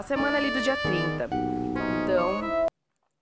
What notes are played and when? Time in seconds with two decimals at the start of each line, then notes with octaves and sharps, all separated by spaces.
0.16 A3 D#4 D5 A#5
0.85 D#3 B3 G#4
1.32 B1 A#2 G4 F#5
1.75 C#4 D#4 C5
2.18 C#5 D#5
2.42 E4 E5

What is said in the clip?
semana ali do dia 30. Então.